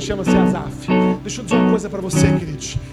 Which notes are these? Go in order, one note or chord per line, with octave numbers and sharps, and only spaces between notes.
F#3 B3 D#4 A4 C#5
F#3 B3 D#4 A4 C#5
F#3 B3 D#4 A4 C#5
D#3 F#3 C#4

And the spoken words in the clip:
chama-se Azaf. Deixa eu dizer uma coisa para você, queridos.